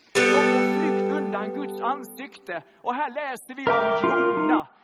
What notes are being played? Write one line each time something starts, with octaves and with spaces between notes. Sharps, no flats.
G3 B3 A4
A#4 E5 G5 D6
F4 A#4
D#4